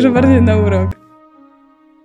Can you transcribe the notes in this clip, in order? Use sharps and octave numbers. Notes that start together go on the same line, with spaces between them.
F#2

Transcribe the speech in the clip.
że bardziej na urok.